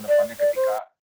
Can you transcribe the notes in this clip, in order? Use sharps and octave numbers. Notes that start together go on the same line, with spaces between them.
D5
D5
C5